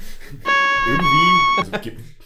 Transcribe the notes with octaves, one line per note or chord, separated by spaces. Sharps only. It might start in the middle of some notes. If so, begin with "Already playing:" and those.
C#5
C#6